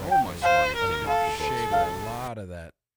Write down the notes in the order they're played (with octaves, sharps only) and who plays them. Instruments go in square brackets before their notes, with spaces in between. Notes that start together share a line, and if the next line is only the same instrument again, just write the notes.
[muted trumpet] G5
[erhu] C5 [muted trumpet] F5
[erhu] A#4
[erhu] A4 [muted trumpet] F5
[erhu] A4
[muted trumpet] F5